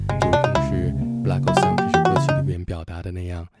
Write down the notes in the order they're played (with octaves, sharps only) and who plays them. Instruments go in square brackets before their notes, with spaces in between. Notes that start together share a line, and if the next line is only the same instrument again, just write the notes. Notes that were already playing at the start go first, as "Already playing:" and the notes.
Already playing: [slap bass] G1
[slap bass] C3 [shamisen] G#3
[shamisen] G#3
[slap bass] C3 [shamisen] D4
[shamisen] D#4
[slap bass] C#2 [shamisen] E4
[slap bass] C3
A#3
C#3
[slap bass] F#3 [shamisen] E4
[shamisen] G4
G#4
[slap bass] A#3
[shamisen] G4
[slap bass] E3 [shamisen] G4
[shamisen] F#4
[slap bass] C#3 [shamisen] E4
[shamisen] D#4